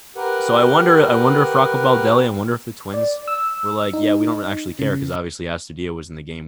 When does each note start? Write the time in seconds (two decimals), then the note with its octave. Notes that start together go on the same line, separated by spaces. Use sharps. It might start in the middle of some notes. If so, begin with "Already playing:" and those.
0.16 G4 A#4 B4 F#5
2.94 D5
3.28 E6
3.93 D#4
4.79 C#3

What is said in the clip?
So I wonder, I wonder if Rocco Baldelli, I wonder if the Twins were like, yeah, we don't actually care because obviously Astudillo was in the game.